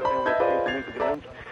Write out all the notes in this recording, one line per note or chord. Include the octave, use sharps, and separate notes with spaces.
C5 D5 B5
B4 D#5 E5 A5 G6 G#6
F4 G#4 B4 C5 D5 D#5
G#6 A6 C7 F7
A4 D5 E5 A#5